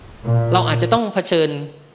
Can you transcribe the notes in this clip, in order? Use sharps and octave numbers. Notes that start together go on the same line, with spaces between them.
A#2